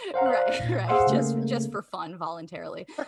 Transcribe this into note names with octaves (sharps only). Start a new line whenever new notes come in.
C5 F5 F#5 A#5
C5 D5 F5 F#6
A#2
G#4 C5 F5 F#5 C6 E6
C#3 A3 A#3